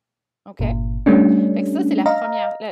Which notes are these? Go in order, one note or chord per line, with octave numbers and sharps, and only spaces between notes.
G1 A#2
G3 A3 C#4 D4
D#5 F5 A#5